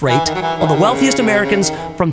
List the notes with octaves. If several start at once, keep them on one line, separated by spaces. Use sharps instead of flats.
E3
D#3
F#3
E3
D#3
E3
D#3
C3
C#3
C#3
C3
C#3
D#3
E3